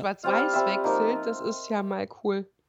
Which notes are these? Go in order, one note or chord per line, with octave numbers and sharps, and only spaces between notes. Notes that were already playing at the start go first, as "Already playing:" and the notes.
G3 C4 F4 F5
F5
G3 C4 F4 E5
F3 A#3 D#4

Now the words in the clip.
Schwarz-Weiß wechselt, das ist ja mal cool.